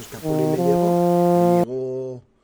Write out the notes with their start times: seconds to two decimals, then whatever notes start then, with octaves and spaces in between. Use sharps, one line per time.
0.24 D#3
0.58 F3